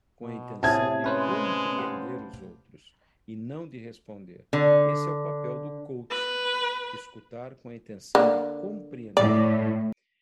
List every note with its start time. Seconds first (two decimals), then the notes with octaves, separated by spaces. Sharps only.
0.22 B2
0.63 A2 C3 G#4 A5 G#6
1.04 G#3 C#4 B4 C5
1.78 G4 F5 F#5
4.53 D3
6.11 B4
8.15 D3 A#3
9.17 A2 D5